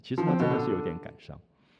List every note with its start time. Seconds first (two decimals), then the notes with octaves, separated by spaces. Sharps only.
0.18 F3
0.29 C4
0.40 B2
0.51 D3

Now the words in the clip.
其实他真的是有点感伤。